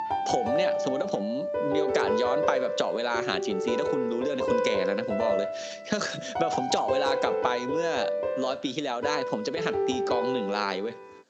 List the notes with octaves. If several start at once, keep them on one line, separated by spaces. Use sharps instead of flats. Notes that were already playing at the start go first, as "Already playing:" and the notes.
Already playing: A5
G5
F#5
D5
B4
G4
A4
A4
B4
D5
C5
F#4
G4
A4
B4
A4
C5
C5
B4
C5
E5
D5
E5
F#5
G5
G5
C5
B4
A4
B4
B4
D5
C5
B4
A4
G4
G4
B4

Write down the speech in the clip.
ผมเนี่ยสมมติว่าผมมีโอกาสย้อนไปแบบเจาะเวลาหาจินซีถ้าคุณรู้เรื่องในยคุณแก่แล้วนะผมบอกเลยถ้าแบบผมเจาะเวลากลับไปเมื่อร้อยปีที่แล้วได้ ผมจะไปหัดตีกลองหนึ่งลายเว้ย